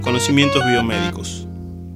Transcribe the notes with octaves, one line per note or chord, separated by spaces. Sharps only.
A#4
C#5
F#5
F3